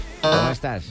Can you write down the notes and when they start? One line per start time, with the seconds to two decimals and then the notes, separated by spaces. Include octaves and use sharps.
0.24 D#3
0.32 E3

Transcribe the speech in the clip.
¿Cómo estás?